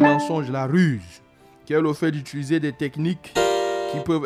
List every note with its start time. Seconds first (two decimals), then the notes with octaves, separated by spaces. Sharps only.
0.01 D4 A5
3.36 G3 F4 G4 A#4 A#5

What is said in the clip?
mensonge, la ruse, qui est le fait d'utiliser des techniques qui peuvent